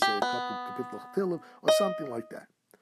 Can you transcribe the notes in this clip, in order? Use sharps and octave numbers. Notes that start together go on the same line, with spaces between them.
G4
B3
D#5